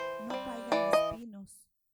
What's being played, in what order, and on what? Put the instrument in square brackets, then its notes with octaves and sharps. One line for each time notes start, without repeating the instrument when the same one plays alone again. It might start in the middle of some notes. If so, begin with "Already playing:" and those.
Already playing: [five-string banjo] E3 C5
G3 C4
E3 D5
D#5